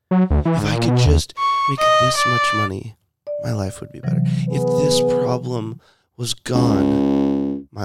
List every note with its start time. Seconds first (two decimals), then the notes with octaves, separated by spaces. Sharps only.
0.11 F#3
0.30 D2
0.45 E3
0.59 G#2
0.72 A#2
0.88 B2
1.06 D#2
1.39 C#6
1.79 D#5
2.16 D5
3.27 D5
4.03 C3 E3 F#3
4.49 B3 G#4 B4
6.55 C#2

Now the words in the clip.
If I could just make this much money, my life would be better. If this problem was gone, my